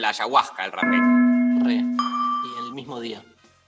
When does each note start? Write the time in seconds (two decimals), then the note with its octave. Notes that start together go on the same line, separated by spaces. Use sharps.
0.82 B3
1.99 D6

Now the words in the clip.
la ayahuasca, el rapé. Re. Y el mismo día.